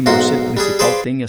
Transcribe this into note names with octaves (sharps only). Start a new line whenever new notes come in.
B1 G#2 A#3 F#4 C6
G3 D4 G#4
G#4 B4 C5 D5 F5 G5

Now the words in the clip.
meu ser principal tenha